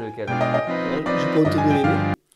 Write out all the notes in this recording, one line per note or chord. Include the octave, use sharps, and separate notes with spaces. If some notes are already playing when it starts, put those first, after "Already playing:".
Already playing: G#5
B2 G#3 D4 F4 G5
D#5
D#5
F3 C4 D#4 B4
F3 C4 D#4 B4 D5
G2 D3 F3 D#5
G#5
G5
G2 D3 F3 F5